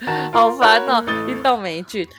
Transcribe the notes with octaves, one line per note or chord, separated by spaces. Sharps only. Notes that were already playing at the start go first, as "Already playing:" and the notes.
D#3 F#4 A#4 A5 A6
F4 A#4 C6
F#4 A#4 C#5 B5 F#6
A#3
A1 A3 D#6 A6 G7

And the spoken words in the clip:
好烦哦，阴道霉菌。